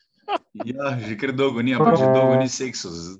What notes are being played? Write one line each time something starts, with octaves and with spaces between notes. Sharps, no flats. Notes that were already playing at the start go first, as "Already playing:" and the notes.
D#3
A#3
E3
C3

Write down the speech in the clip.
Ja, že kar dolgo ni, ampak že dolgo ni seksa.